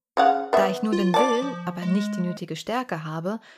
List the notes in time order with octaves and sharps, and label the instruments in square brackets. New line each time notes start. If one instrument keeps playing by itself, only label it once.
[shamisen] C#3 F5 F#5
B3 E5
[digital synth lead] F4
[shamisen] D5 A5 [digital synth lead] D6
[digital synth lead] F3
G#3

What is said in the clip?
Da ich nur den Willen, aber nicht die nötige Stärke habe,